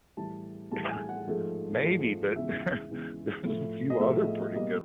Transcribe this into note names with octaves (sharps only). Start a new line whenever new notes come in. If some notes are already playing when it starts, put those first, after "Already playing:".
A2 E3 G3 A5
A2 E3 G3 A5
G#5
F#5
G#2 F3 A3
G#2 F3 A3
E2 C#3 E3 G#3 E5
E2 C#3 E3 G#3
A2 F3 A3
D#5
A2 F3 A3 E5
B2 G3 A#3 D#5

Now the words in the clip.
Maybe, but there's a few other pretty good